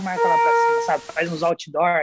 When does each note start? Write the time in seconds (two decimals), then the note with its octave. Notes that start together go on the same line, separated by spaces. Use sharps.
0.16 A#4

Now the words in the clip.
marca lá para cima, sabe? Faz uns outdoor